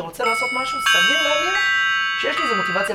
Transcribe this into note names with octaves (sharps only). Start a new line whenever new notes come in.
E6 C#7
C#6 E6 G6 G#6 F7 F#7
B6
D#6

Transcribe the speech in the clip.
רוצה לעשות משהו, סביר להניח שיש לי איזו מוטיבציה